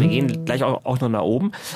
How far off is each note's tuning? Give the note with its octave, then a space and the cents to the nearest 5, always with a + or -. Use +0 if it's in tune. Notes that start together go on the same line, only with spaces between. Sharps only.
E3 -20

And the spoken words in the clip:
Wir gehen gleich auch, auch noch nach oben.